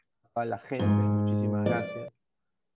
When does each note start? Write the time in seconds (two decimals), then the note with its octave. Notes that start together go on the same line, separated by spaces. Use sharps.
0.79 G#2
1.66 D5